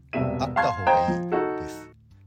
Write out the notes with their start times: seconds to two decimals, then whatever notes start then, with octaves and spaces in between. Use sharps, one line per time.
0.13 E1 G2 C3 E5 D#7
0.56 F5 A5 C6 G#6
0.87 C5 D#5 G5 A#5 G#6
1.08 F3
1.32 D#4 F#4 A4